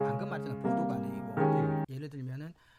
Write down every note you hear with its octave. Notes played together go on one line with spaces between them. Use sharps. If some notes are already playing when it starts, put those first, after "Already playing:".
Already playing: C#3 G#3 C#4
C3 G3 A#3
D#3 G#3 C#4 G4